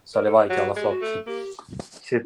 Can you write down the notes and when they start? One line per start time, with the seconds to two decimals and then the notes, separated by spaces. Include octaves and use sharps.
0.13 A#4
0.25 A4
0.37 G#4
0.50 F#3 G4
0.76 G#3 G4
0.89 F#4
1.01 A3
1.27 A#3 G4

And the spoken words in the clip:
Se oli vaikea olla floppi. Sitten...